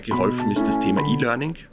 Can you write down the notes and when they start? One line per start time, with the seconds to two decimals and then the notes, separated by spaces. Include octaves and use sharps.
0.11 B2 B5
0.40 A5
0.55 A3 C#4 E4
0.70 G#5
0.97 D3 B5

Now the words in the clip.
geholfen, ist das Thema E-Learning.